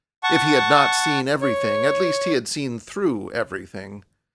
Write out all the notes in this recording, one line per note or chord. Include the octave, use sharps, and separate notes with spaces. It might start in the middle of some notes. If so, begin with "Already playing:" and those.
F#5 A5 C#6
C#5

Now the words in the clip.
If he had not seen everything, at least he had seen through everything.